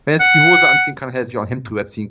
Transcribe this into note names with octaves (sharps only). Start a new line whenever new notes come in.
F#5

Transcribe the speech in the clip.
Wenn er sich die Hose anziehen kann, hätte er sich auch ein Hemd drüber ziehen